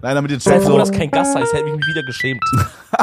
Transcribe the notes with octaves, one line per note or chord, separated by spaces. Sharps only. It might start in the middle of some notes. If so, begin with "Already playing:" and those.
G3
C#4
A#4
G6
B6
E6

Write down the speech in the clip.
Nein, damit ihr Sei checkt froh, so, dass kein Gast da ist, hätte ich mich wieder geschämt.